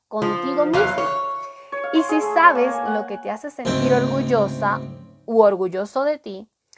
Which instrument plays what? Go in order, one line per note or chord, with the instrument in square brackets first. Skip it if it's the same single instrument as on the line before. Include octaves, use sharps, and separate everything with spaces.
[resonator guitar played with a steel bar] F3
E2 F#3 F5
C#5
[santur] C#5
F5
C6
G#4
A3
C#5
A#3
G#5
F#5
[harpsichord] D2 G#2 C#3 C4 G5